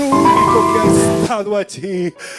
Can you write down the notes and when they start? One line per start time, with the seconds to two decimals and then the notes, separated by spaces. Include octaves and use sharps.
0.12 A2 G3 C6
0.25 B5
0.36 C6
0.48 D6
0.84 A2 E3 G3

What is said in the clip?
único que ha estado allí.